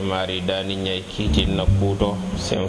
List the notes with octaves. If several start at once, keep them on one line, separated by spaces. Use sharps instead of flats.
D2
E3
G2
F#3
F2